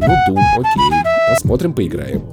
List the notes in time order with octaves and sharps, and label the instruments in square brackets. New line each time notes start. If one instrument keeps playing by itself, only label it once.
[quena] E5
F#5
G#5
A5
B5
G#5
E5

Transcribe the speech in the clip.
Ну, Doom, окей. Посмотрим, поиграем.